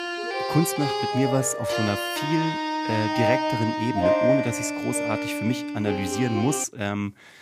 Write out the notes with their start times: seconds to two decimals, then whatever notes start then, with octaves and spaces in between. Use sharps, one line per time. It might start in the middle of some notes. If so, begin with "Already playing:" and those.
Already playing: F4
0.16 G#4
0.23 A#4
0.31 G4 C5
0.78 G#4
1.12 D#5
1.23 A#4 D5
1.69 F4
2.16 D#4
3.08 D#5 G5
3.94 F5
4.00 D4 C5 D#5
4.93 A#4 D5
5.85 C4 G#4
6.08 G4
6.31 F4
6.47 G4